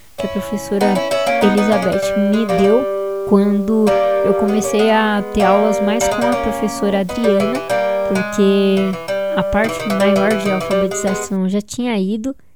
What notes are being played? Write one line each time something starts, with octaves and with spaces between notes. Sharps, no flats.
C#4 E4
B3 D#4
C#4 E4
C#4 E4
A#3 C#4
B3 D#4
B3 D#4
A#3 C#4
G#3
G3
G3
G#3
G3 A#3
G#3
G3
G3 A#3
G#3 B3
A#3 C#4
G#3 B3
G3 A#3
G3 A#3
G#3
G3 A#3
A#3 C#4
B3 D#4
G3
E3
E3
G3 A#3
G#3
E3
E3
G3
D#3
E3
D#3
E3
G3
E3
E3
D#3
E3
G3
G#3
G#3 B3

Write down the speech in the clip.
que a professora Elizabeth me deu quando eu comecei a ter aulas mais com a professora Adriana porque a parte maior de alfabetização já tinha ido